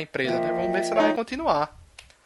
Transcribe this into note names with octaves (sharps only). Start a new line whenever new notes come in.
F3 A#3 D#5 E5 G5
D#4 C#5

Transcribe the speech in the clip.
empresa, né? Vamos ver se ela vai continuar